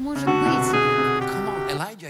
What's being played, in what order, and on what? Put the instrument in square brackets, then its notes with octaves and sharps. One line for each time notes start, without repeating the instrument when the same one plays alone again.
[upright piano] C#3
[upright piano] D3 [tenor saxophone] F#4
[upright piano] B2
C3
[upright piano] B2 [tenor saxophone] G#4
[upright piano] C3
[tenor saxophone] G4